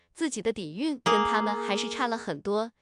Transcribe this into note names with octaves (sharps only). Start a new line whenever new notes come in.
A#3 G#4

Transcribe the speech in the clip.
自己的底蕴跟他们还是差了很多。